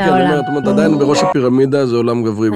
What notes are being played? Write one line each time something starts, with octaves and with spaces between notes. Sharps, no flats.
F#5 F#6
G#3 G4 B4 D5
D4
B4 C#5 F5 F#5 A#5 C#6